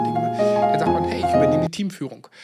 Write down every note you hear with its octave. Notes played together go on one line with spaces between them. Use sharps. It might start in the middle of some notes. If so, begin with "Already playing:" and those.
Already playing: A#2 G#3 F5 G#5
F5
G#3 D#5
G#5
F5
F2 G#5
F5
C3 D#3 G#3 D#5